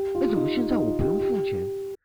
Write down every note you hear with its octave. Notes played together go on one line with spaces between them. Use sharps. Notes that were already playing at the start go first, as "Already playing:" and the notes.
Already playing: G4
F4
D#4
D#4
D#4
F4
G4
G4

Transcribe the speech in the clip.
哎，怎么现在我不用付钱，